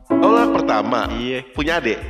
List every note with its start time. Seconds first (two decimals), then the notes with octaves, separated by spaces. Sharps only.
0.10 C#4 E4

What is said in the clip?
Oh, lu anak pertama. iya Punya adik?